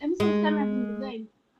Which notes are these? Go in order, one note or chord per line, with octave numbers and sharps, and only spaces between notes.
G#3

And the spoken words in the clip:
Eu não sei se tá me ouvindo bem.